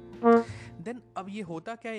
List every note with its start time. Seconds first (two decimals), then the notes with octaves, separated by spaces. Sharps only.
0.24 A#3